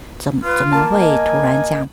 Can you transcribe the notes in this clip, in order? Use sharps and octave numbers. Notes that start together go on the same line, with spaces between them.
F4 B4
A#3 A5
D#5 G#5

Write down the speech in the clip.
怎怎么会突然这样？